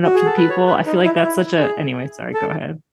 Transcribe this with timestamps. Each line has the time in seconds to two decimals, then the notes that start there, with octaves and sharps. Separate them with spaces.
0.04 F#4
0.14 G#4
0.26 A4
0.37 B4
0.50 C#5
0.67 B4
0.86 D#4
1.05 E4
1.23 E4
1.60 G#4
2.34 A4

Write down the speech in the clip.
it up to the people. I feel like that's such a. Anyway, sorry. Go ahead.